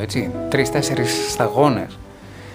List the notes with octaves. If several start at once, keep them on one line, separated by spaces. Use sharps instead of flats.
B3
E4
G#4
E3
G#4
G#4
G#4
E4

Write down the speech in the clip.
έτσι, τρεις-τέσσερις σταγόνες